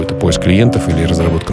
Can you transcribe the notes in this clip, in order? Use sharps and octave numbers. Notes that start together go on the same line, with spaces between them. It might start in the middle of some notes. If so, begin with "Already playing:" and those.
Already playing: C#4 B4 D5
C#3
F#3 C#5 E5
C#3 D5
E5
C#4 D5 F#5
C#3
F#3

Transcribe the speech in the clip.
это поиск клиентов или разработка